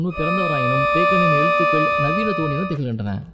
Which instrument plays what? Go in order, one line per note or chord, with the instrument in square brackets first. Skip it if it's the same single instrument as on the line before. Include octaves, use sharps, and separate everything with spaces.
[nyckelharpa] D5 D#6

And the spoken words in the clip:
முன்பு பிறந்தவராயினும் பேக்கனின் எழுத்துக்கள் நவீன தோணியுடன் திகழ்கின்றன.